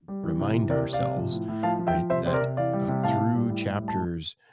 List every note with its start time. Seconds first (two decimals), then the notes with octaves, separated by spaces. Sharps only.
0.08 G3
0.23 E3
0.39 C3
0.54 E3
0.70 C3 A#4 D5
0.85 C3
0.93 D5 F5
1.01 C3
1.17 F3
1.32 A2
1.48 A2
1.63 F3 F5 A5
1.79 F3
1.87 E5 G5
1.94 F3
2.10 C3 C5 E5
2.26 C3 C5
2.33 A#4 D5
2.41 C3
2.57 E3 D5 F5
2.73 G3
2.88 C3
3.03 A2 F5 A5
3.19 A2
3.35 G3
3.50 A2
3.66 A2
3.82 G3
3.88 A5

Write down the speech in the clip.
remind ourselves, right, that uh, through chapters